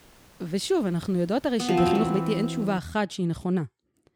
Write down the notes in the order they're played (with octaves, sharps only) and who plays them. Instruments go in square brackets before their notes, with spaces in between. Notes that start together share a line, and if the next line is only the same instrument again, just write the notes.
[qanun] B3
F3
C4
F#3
E3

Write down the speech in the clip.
ושוב, אנחנו יודעות הרי שבחינוך ביתי אין תשובה אחת שהיא נכונה.